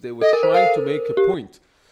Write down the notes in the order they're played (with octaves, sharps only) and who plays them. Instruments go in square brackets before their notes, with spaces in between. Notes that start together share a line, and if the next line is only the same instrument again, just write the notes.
[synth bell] A4 [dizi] D#5
[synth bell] A#4
C5
[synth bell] A#4 [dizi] F5
[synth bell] G4